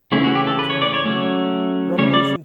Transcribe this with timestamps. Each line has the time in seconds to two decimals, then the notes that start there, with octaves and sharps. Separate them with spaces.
0.12 C#3 E3 A3 C#4 E4
0.24 F#4
0.35 G4
0.47 A4
0.59 B4
0.70 C#5
0.82 D5
0.94 C#5
1.05 F#3 A3 C#4
1.98 C#3 G3 C#4 C#5
2.14 D5